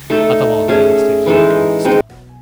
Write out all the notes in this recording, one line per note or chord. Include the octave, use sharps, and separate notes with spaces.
A3 D#4 A4
A3 C#4 G#4
E3 G#3 D#4 A4
G#3 C4 D#4